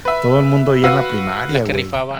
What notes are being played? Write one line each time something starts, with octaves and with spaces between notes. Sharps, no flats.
B4 E5
F#4 B4 F5 B5 E6